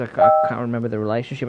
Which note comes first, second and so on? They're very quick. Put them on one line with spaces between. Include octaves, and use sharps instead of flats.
D#5 G5 E6